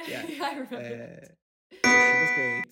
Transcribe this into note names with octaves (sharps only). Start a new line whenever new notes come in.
B3 B6 D7